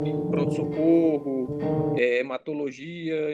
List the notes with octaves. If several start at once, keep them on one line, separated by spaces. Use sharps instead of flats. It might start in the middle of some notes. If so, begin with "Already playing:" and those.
Already playing: D3 D#3
F3
D#3
D3
D3
D#3
D3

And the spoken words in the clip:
pronto-socorro, é, hematologia.